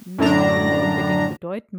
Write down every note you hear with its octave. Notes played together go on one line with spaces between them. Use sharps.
F#2 A2 D3 D4 A#5